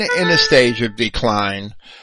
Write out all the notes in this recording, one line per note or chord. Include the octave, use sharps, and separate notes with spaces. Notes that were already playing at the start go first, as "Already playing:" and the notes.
B4
A4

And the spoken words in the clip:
in a stage of decline